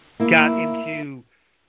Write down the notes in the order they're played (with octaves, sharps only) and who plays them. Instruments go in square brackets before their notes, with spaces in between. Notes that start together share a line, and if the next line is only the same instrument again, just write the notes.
[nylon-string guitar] A#3 E4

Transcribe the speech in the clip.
got into